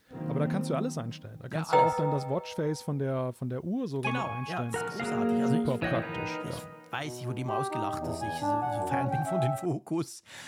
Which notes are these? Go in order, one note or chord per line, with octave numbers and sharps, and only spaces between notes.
D#3 F#3 A#3 C4
B4 D#5 G5 A#5 D#6 E6
G#5 C#6
A#4 F#5 F6
F#3 A#3 G#4 A#4 F5
E3 C#5 D#5 F#5 G5
D#4 A#4 B4
B2
B2
G4
D#4
E2
G#5
D4
F#5
F#2
C#4
G5
E5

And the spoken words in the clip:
Aber da kannst du alles einstellen. Da kannst du alles. auch dann das Watchface von der, von der Uhr sogar Genau, mit ja, einstellen. ist großartig. Also super ich- praktisch. Ja. Ich weiß, ich wurde immer ausgelacht, dass ich so, Fan bin von den Fokus.